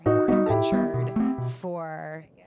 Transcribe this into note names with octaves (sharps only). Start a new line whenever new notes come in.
A2 D#4 F#4
G3 B3 D#4 F#4
A4
A2 E4 G4
G3 B3
B2
A3 C4
B2